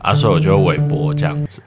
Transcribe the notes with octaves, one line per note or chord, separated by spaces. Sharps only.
D3
D#3
D3
D3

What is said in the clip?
啊，所以我就微波这样子。